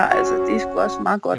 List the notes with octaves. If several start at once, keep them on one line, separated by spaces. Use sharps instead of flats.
C#4 F#4